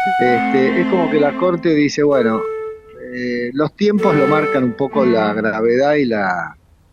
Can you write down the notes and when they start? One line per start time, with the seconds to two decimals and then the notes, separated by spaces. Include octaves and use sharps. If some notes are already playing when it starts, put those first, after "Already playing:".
Already playing: F#5
0.23 A3 C4
2.12 A4
3.98 G3 B3 A4
4.92 F#3 A3